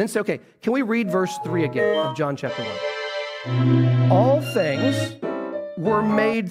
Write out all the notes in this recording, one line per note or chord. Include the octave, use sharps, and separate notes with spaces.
D#5
G#5
B2 A4
G#3 G#4 A#4 A#6
D#4 C#6 G7
A4 C5 D5 G5 B5 C6
B2 C4 E4
F6
A2 C#4 D#4 D#5 A#6
G3 C4 C#4 E4 A4
D5
D#2 G3 A5
D3 C#4 D#5 G#5 C#6 C7